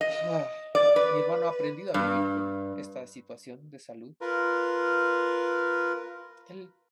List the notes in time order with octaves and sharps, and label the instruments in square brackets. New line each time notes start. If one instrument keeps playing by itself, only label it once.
[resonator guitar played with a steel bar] D#5
D5
B4
G2
[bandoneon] F4 A#4 B4